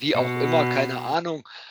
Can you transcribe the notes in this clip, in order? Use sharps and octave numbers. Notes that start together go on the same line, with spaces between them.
B2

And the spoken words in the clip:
wie auch immer, keine Ahnung.